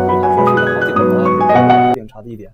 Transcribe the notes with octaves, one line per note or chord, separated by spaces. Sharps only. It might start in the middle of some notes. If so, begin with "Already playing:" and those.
Already playing: F#2 F#3 B3 F#5
B5
G#5
B2 G#3 B3 B5
D#6
F#6
G#6
F#6
G#2 F#3 B3 D#6
C#6
G#5
D#5
B2 B3 F#5
F#5